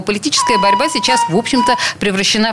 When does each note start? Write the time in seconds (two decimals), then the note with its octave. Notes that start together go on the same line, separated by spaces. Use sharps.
0.37 C#6
0.41 B5
1.08 A#5
1.56 B5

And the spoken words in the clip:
политическая борьба сейчас, в общем-то, превращена